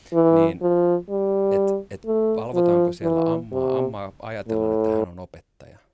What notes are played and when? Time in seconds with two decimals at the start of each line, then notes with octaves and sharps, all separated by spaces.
0.13 E3
0.62 F3
1.10 G3
2.06 A3
2.54 F3
3.02 E3
3.52 C3
4.48 A2